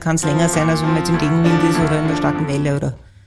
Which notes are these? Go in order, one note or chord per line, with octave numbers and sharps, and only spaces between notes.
F3 C4
A#2
F3 C4
D2
D3 F3 D4
D2
D3 F3 D4
F2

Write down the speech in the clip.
kann es länger sein, als wenn man jetzt im Gegenwind ist oder in der starken Welle, oder?